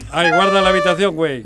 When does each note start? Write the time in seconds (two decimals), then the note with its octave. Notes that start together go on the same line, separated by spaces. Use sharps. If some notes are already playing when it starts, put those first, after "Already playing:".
0.24 G#5
0.32 F5
0.40 D5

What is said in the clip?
Ay, guarda la habitación, güey.